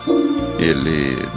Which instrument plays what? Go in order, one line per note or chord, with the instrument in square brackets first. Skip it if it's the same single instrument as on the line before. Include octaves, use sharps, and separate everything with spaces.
[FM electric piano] C#4 D4 E4 F4 A#4 C#5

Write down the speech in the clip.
Ele